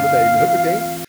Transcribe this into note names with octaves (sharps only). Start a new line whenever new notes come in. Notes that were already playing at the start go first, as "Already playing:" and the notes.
Already playing: G2 D3 A3 C4 F5
E3 A3 C4 F4